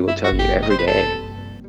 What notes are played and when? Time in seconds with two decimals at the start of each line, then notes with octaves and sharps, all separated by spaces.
0.08 E4
0.24 F#4
0.39 G4
0.63 D#5
0.70 C5
0.79 B4
0.87 A4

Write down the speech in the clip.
will tell you every day